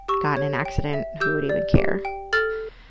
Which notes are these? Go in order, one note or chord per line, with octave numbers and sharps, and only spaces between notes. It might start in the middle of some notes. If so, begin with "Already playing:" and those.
Already playing: G5
G4 C#6 E6
C#5
G5
E5
G4 E6 G6
D5
G4
G5
A4 F6 A6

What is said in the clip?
gotten an accident, who would even care?